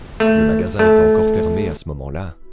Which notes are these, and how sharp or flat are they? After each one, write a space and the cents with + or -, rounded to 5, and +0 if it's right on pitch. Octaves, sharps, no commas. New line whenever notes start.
A3 +5
A3 -20